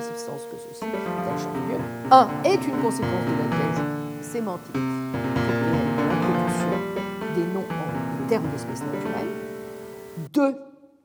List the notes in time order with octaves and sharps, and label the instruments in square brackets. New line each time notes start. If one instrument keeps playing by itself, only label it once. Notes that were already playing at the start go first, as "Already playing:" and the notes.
Already playing: [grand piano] A#3
A3
G3
F3
F3
D3
C3
A#2
C3
D3
C3
D3
C3
A#2
C3
E3
D3
C3
A#2
C3
A#2
A#2
C3
A#2
C3
D3
E3
F3
F3
F3
F3
G3
G3
A3
E3
A#2
C3
C3
A#2
C3
D3
G3
A3
A3